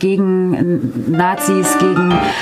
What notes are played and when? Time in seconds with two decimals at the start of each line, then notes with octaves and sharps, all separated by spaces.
1.14 F5
1.37 D4
1.62 D4 D#4 F#4
1.96 A5 D#6 F6
2.10 D2 G#2 G3 A#3 G5 G7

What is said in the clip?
gegen Nazis, gegen